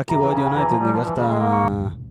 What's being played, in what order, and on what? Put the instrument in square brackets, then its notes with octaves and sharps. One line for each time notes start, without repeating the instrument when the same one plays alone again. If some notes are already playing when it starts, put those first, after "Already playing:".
[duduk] C3 [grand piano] A#5
[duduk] E3
[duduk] C#3 [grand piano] G#5
[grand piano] G#5
[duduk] E3 [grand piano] A#5
[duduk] F3
G3
F3
E3
C#3
G#3
A#3
[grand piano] C#6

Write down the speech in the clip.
יקיר אוהד יונייטד, ניגח את ה...